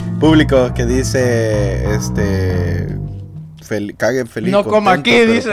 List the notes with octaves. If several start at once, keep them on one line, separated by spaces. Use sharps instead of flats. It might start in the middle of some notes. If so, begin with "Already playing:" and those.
Already playing: A2 F3
B1
B1
A2
A2
B1
B1
F#2 D#3
G1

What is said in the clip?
públicos que dice, este, fel- cague feliz. No coma aquí, pero dice.